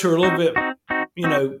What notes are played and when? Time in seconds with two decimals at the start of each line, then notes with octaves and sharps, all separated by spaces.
0.23 C4 D#4 F#4
0.56 C4 D#4 F#4
0.90 C4 D#4 F#4
1.24 C4 D#4 F#4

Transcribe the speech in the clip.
who are a little bit you know